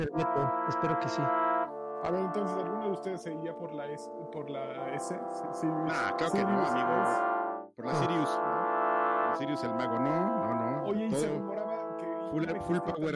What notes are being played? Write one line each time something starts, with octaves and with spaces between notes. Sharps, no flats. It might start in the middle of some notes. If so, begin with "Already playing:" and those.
F3 A#3 E4
D3 A3 D4 F4
A#2 A3 D4
E3 G3 C4 F4
A2 G3 D4 F4
E3 A3 D4 F4
F3 C4 E4
E3 A3 E4
E3 G3 D4 F4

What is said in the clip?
el metro. Espero que sí. A ver, entonces, ¿alguno de ustedes se iría por la S? Por la S? Si- Sirius- Nah, claro que no, Sirius amigo. S, Por la No. Sirius. ¿No? Como Sirius el mago, no, no, no. Oye, y se todo. rumoraba que Full- full power.